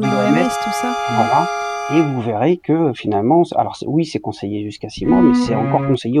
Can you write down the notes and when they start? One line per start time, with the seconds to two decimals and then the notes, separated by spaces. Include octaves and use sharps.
0.03 G#4 F5 D6
5.05 B3
5.47 C#3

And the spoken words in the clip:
de, de l'OMS, tout ça hmm. voilà. Et vous verrez que finalement, alors oui, c'est conseillé jusqu'à six mois, mais c'est encore conseillé